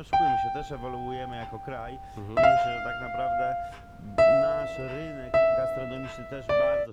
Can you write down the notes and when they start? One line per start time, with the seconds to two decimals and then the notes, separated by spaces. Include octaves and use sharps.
0.13 G5
2.37 E5
2.43 F5
4.18 E5
5.34 E5
6.49 D5